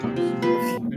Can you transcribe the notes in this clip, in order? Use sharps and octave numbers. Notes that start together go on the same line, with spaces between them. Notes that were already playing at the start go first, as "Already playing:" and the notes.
Already playing: C3
F3
F3 B4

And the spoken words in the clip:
enough. The